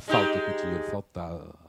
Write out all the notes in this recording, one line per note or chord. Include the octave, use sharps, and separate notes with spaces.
G#3 D#4 G4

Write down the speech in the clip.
falta que o dinheiro faltava,